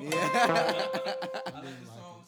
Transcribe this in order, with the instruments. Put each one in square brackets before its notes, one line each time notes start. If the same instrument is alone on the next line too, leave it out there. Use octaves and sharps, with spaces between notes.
[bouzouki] C5
[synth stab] E3